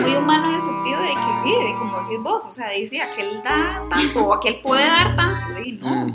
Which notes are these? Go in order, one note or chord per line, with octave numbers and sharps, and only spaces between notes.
C3 E3 G3
A#2 A#5
G#4 F#5 A5
A#1 D#4 G#4 G#5 C6 C#6
F#3 A3 A#3 C#4 D#4 G#4
G1 E2 A#2 C#4
G5 B5 D6 E6 A#6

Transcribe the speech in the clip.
muy humano en el sentido de que sí, de como decís vos, o sea, dice aquel da tanto o aquel puede dar tanto, y no, Mm.